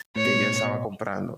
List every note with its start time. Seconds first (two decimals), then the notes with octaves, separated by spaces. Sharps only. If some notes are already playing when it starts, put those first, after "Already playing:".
0.16 A2 C#5
0.25 B2
0.34 A2
0.63 B2